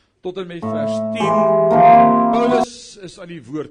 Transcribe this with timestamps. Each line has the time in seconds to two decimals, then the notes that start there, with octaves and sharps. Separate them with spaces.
0.62 A2
1.20 E3 G#3 G4
1.71 D#3 F3 A#3
1.93 C4 E4 C6 D6
2.47 B3 E4 F#4